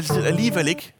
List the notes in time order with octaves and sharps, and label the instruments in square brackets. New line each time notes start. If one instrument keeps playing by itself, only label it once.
[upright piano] A2 [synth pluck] D3
[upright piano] D4
D4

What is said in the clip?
det alligevel ikke